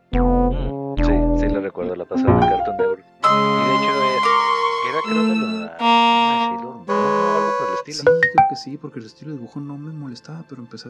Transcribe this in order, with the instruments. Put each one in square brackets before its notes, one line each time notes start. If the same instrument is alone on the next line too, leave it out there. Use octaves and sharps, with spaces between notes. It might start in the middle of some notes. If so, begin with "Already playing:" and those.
[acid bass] F1 [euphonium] B3
[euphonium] C#3
[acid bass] E1 [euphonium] D4
[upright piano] C4
A#1
G5
F5
A#4
[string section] C#3 G#3 [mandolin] D#5 E6 [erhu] C6
[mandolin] A#4 D6 [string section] C#6
[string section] A3 E6
[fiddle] A#3
[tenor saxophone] G#3 [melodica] B4 C#5
[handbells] B4
A#6
G5